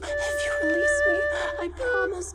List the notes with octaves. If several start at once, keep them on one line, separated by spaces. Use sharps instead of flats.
D5
C5
B4